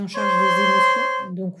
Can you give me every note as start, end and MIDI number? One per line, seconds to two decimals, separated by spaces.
0.16 1.26 72
0.16 1.26 73
0.16 1.26 84